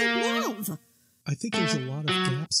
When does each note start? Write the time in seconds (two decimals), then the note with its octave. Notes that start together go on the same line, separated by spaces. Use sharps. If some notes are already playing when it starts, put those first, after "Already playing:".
Already playing: A#3
1.54 A3
2.09 F#3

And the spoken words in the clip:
at love. I think there's a lot of gaps